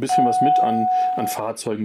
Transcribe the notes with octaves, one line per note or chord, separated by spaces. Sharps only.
F#5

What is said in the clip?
bisschen was mit an, an Fahrzeugen